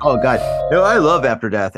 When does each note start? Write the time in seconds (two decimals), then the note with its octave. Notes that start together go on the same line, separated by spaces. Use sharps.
0.03 G1 D#5 F5
0.22 D5 E5
0.41 F2 C#3 C#5 D#5
0.60 C5 D5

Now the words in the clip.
Oh God, no, I love After Death.